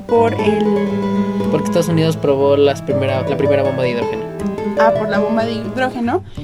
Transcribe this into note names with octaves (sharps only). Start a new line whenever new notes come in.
B4
G#2
B4
A3 A4
G#4
G#3 B4
C#5
A2 B4
B4
G#3
A2 B4
G#3
A2
E3
G#2
E3
G#2 D5
C#5
E3
B4
G#2
D5
E3 C#5
B4
G#3
A4
E3
G#3
A4
G#3
D5
E3
E5
G#3 D5
A2
G#3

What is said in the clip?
por el... Porque Estados Unidos probó las primera, la primera bomba de hidrógeno. Ah, por la bomba de hidrógeno.